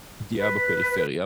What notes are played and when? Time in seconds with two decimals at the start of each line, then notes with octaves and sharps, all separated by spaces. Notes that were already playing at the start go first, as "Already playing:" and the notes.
0.37 B4